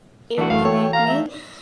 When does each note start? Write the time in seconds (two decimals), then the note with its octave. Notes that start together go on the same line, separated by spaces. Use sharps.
0.38 E3 A3 D4 F#4 A4
0.50 F#1 A3 F5
0.65 A4 C#5 G5
0.81 A4 G5
0.93 F5 A#5
1.07 A3 E5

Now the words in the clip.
it made me